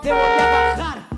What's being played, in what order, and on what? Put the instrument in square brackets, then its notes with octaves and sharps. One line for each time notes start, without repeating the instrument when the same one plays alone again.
[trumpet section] G#4 F#5 [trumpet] A#4